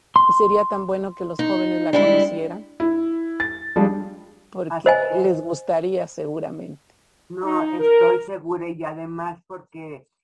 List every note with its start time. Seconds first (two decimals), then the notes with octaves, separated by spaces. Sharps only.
0.16 C6
1.39 D#4
1.93 G3 G#3 D4 E4
2.80 E4
3.40 A6
3.76 F3 G3 G#3 D4
4.86 C5 D#5 G#5
7.44 D#4
7.79 A#4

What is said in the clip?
y sería tan bueno que los jóvenes la conocieran porque les gustaría seguramente. No, estoy segura y además porque